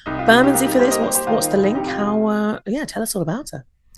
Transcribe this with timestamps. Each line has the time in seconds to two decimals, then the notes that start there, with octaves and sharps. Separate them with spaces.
0.06 C2 D#4
0.19 F4
0.30 C3 F4
0.43 D#4 G4
0.54 G3 F4 A#4
0.66 D#4 G4
0.79 A#3 G4 C5
0.91 A#4 D#5
1.03 G3 G4 C5
1.15 G4 C5
1.27 D#3 F4 A#4
1.40 D#4
1.51 F1 F4
1.64 D#4
1.75 C3 D#4 G4
1.87 F4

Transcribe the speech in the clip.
Bermondsey for this? What's what's the link? How? Uh, yeah, tell us all about her.